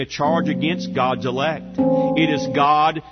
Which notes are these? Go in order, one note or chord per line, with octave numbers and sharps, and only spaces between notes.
A#2 F#3 A#3 C4
E3 A3 C4 C#4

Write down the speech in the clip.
a charge against God's elect? It is God